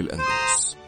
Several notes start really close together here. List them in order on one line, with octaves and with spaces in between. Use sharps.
C5 C6 D#6 A#5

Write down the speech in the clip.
الأندلس